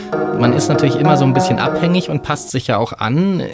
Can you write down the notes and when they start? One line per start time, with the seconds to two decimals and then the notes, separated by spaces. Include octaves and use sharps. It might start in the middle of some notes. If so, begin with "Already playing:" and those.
Already playing: G#3 F#4
0.13 D#3 F#4
0.25 F4
0.37 D#4
0.44 G#2
0.49 F4
0.75 D#3
1.05 F#3
1.35 F#3
1.66 D#3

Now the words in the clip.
Man ist natürlich immer so ein bisschen abhängig und passt sich ja auch an.